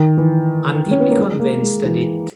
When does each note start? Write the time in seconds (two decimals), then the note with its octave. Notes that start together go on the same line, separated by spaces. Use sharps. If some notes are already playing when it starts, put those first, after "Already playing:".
Already playing: D#3
0.18 E3
0.91 C#4
1.00 B3
1.10 A#3
1.18 G#3
1.40 A#3
1.62 G#3
1.85 E3